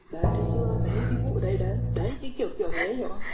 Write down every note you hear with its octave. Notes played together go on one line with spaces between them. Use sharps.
A#1 G#2 E3